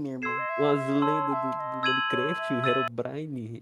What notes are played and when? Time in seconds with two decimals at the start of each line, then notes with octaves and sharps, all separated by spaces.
0.21 A4 C6 E6 G#6 C7 E7
0.38 D#5
0.49 E5
0.75 E5
1.02 C#5 A5 C6 E6
1.29 G#5
1.33 E5
1.56 E5
1.60 D#5
1.83 E6 G#6 D#7 F#7
2.10 C#5
2.37 E5
2.64 E6 A6 D#7 F#7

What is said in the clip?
meu irmão. Umas lendas do, do Minecraft, Herobrine,